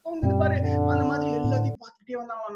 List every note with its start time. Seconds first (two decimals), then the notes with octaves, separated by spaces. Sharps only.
0.23 F#2 A#2 G3 C4
0.63 D3
1.44 A2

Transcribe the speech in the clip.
தோங்குது பாரு. அந்த மாதிரி எல்லாத்தையும் பார்த்துட்டே வந்தாங்க.